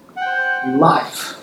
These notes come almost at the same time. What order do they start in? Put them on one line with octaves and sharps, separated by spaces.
F#5 G5 C5